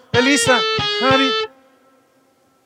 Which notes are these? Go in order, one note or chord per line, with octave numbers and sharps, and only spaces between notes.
A#4
A4
G#4
A4